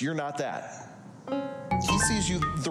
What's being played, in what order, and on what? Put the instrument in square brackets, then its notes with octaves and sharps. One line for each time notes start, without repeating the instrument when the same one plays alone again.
[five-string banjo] C4 C#4
[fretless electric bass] F2 B2 F#3 [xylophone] G#5
[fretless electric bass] F#1 E2 D3 [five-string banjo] D#4 B5 [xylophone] C6 E7 G7
[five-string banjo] A3 A5 [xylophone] G6 A6
[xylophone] D#6 A#6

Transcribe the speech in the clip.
You're not that. He sees you the